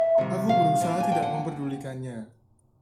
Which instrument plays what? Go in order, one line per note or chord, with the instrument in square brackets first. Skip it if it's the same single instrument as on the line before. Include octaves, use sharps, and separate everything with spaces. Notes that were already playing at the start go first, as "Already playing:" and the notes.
Already playing: [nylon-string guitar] E5
C3 D#3 G3
F5
F3 A#3 D4
G#5
G5
F#5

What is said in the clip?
Aku berusaha tidak memperdulikannya.